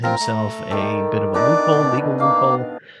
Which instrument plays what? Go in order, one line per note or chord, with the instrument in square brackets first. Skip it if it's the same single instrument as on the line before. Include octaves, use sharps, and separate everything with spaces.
[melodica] C4 F4 A#4 [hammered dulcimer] A#5
[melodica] A3
[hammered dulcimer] D#3 G4 A4
[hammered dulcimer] B3 D4 D#4 [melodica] D5
[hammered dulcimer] B2
[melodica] A#3 [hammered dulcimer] F5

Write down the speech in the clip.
himself a bit of a loophole, legal loophole,